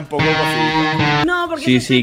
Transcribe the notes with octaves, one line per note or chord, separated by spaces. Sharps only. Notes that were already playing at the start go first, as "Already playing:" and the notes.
D#3
D3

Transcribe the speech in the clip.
un poco cocidita. No, porque Sí, es sí.